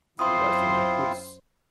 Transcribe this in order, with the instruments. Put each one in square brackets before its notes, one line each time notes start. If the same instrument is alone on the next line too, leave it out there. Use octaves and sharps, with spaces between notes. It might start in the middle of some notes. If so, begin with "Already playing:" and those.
[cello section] F#2 C5 [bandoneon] C4 E4 F4 [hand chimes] C6 D#6